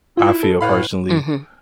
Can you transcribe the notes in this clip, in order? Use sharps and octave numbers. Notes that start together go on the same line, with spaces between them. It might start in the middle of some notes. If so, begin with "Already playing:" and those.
E4 F4
A4
A2 B4 F5 B5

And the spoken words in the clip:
I feel personally, hmm